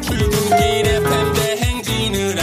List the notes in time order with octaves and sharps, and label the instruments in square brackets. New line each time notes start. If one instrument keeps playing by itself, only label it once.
[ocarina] G#4
[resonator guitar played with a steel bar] F5
C#3